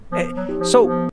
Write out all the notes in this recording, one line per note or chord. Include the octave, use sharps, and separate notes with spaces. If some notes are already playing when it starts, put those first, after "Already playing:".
F3 B3
F#3
D#4 G4
F3
F3 B3